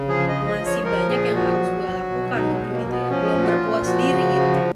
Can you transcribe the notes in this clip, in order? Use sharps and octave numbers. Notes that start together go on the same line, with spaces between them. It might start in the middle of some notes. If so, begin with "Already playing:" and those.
Already playing: C#3
F3 G#4
D#5
F3
D#5
F3
C#5
F3 A#4
A#2 G#4
F3 F#4
F#3
F#3
B2
F#3 D#4
G#3
B2
A#3
B2
B3
F3 C#4
A#2
F#4
F4
A#2
F3 F#4
C#3
F3